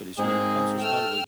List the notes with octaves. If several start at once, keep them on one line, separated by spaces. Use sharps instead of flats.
G#2 A#3 C4 G#4 D#5
A3 G5 E6 F6